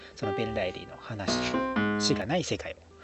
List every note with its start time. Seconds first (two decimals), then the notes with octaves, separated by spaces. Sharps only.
0.23 G4
1.28 B1
1.54 C4
1.76 G#2